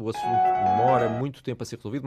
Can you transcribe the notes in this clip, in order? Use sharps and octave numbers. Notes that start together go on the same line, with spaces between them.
G#5
F#3 F#5
F#5
F#3 E5
F#5
A#3 G#5
F#5
A#3 E5
D#5